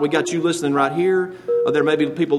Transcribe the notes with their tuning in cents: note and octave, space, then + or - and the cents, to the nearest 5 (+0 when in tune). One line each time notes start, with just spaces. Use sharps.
F4 +30
G5 -30
A#4 +35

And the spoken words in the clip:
We got you listening right here. Uh, there may be people